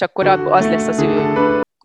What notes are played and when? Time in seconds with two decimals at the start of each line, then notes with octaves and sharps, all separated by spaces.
0.22 D3 F#4
0.60 A3
0.98 D3 G#4
1.17 A4
1.36 D4 B4